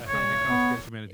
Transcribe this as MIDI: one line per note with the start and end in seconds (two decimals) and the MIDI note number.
0.08 0.79 73
0.49 0.73 59